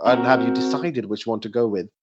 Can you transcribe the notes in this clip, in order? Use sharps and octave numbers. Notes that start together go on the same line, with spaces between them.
C4 F#4 A#4